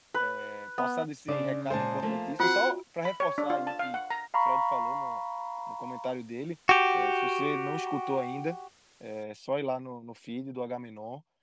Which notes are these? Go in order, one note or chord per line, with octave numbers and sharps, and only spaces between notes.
B4
B3
C#3 D4 C5 D5
A#2 C#3 G#3 C5 G#5 A5
F3 A3 A#3
C4 F4 F#4 F#5
B5
C#5
D4
F4
A5
F5
F#5
A#5
F5 A#5 B5 C#6
F#4 G4